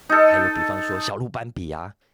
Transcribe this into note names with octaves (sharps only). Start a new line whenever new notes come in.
D#4 A4